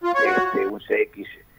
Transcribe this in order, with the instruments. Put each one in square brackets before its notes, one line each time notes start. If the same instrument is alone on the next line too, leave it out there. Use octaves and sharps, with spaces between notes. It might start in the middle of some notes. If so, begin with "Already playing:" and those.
[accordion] F4
C#5
F#4